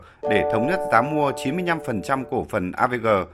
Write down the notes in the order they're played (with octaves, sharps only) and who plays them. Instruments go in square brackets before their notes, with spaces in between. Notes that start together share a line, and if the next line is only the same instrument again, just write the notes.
[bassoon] D4 [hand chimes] A4 D5 F#5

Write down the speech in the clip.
để thống nhất giá mua 95% cổ phần AVG